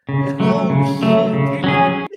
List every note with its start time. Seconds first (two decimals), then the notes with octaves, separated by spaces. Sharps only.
0.09 C#3
0.40 F#3 A3
0.70 C#3
1.02 F#3 A3
1.33 C#3
1.64 F#3 C#4 G#4